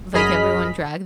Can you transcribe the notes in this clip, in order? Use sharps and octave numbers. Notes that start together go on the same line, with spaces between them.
F#2 G#4 D#5 B5 F6 B6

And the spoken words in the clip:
like everyone dragged